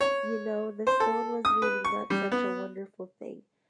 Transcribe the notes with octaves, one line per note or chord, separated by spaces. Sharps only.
C#5
C5
A4
D#6
B4
C#6
G3
B3